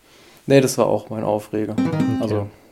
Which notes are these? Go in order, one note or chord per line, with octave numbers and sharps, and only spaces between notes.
C4
E3
D#3
C4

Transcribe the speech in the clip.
Nee, das war auch mein Aufreger. Okay. Also,